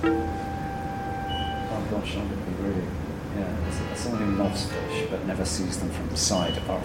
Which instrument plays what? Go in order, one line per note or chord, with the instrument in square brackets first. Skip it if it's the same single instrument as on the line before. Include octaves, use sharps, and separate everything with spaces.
[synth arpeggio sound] E4 A#4 [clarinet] G5
[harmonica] B3 C#4 G#4
E4 B4 D#6
D4 F#5 G#5
[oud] D3 C5 [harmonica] D4 A#4 G#5
[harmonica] A5 C6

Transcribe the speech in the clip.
Oh gosh, I would be really, yeah, as, as someone who loves fish but never sees them from the side apart